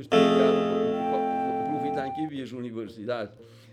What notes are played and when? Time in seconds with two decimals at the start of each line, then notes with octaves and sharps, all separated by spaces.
0.12 F2 A3 G#4
0.92 G5